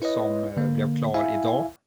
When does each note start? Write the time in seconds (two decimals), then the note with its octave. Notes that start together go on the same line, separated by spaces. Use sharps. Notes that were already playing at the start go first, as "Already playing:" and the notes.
0.02 E4 B4 C#5 D#5
0.57 D3 A#3
1.14 E4 E5 F5 G#5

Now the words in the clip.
som eh, blev klar idag